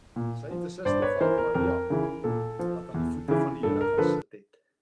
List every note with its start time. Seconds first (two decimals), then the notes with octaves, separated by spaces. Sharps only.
0.16 A#2
0.51 F3
0.85 G2 C5 D5
1.02 B4 C#5
1.20 E3 A#4 C5
1.38 A#4
1.54 F2 A#4
1.90 C#3 E3
2.24 A#2 A4
2.59 F3
2.94 E2
3.28 C#3 E3
3.63 G2 A4
3.81 A#4
3.97 D3 F3 A4 B4